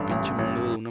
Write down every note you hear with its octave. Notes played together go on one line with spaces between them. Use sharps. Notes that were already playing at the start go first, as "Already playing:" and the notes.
Already playing: A1 G2 D3
A1
A1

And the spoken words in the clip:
pinche mundo de una